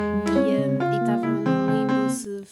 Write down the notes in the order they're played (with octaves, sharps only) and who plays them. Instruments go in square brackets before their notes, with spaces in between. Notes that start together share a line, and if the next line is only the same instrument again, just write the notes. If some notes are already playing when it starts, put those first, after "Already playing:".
Already playing: [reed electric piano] E2 [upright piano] G#3
[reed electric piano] G3
[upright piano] E4
[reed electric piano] C4 [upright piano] C#4
[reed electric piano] C#3
[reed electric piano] C#3 [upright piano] F4
[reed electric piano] A#3
[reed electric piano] C#3 [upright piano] E4
[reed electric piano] E3 [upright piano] C4
[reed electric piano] C#3 [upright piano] C4
[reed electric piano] A#3 [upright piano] C4